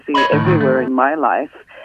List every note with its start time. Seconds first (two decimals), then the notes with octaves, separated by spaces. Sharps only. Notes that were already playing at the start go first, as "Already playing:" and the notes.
0.14 C#5 D#5 B5
0.32 A2 D#3
0.45 A2 D#3 F3 F#3
0.61 A3